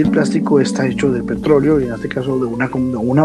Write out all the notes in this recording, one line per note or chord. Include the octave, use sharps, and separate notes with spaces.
G3 A3 A#3 C#4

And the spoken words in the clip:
el plástico está hecho de petróleo y en este caso de una, una